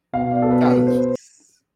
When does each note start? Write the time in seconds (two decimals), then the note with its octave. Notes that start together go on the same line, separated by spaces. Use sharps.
0.14 B2 F5
0.32 D5
0.42 A4
0.51 B4
0.69 B4
0.87 C5